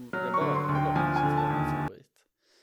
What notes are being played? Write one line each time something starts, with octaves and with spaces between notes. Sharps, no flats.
F#3 F6
C#6
D3
C6
D2
G5
F3 G#5
G#5
D3
A5
D#2